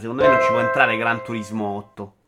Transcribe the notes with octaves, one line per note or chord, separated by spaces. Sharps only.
C5 E5